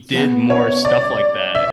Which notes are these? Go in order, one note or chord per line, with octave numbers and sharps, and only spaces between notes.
B3
C#5
D5
E5